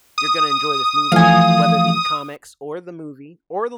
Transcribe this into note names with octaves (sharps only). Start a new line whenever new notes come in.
D#6
E3 F3 A3 F5 G#5